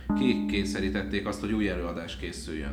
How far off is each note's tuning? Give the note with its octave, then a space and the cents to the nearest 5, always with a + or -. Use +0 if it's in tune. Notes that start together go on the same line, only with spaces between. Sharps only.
G#3 +0 D4 -5